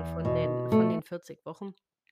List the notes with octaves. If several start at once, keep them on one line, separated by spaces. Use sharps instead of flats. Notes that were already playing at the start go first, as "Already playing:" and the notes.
Already playing: E2
B2
A3